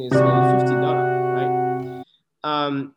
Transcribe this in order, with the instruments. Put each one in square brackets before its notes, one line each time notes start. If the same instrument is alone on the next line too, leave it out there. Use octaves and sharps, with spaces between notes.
[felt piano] C3 D5 [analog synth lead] F#4